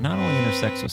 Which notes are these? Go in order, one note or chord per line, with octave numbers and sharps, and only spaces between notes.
C4 B4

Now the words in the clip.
not only intersects with